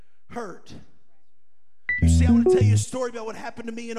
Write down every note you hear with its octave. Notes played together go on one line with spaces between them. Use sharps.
B6
E2
A#3
F#4
G#2